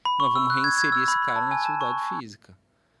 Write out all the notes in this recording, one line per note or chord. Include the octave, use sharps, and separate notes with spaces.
B5
C#6
E6
F#6
G#6
G#6
E6
B5
B5
A5
G#5
A5
C#6